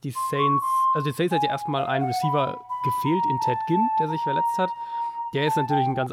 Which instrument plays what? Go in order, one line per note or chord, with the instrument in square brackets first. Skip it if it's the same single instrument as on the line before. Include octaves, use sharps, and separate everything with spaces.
[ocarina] C6
C#6
C6
G#5
F5
F#5
B5
B5
A#5
A5
A#5
A5
G5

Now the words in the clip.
die Saints, also die Saints hat ja erstmal ein Receiver gefehlt in Ted Ginn, der sich verletzt hat. Der ist natürlich ein ganz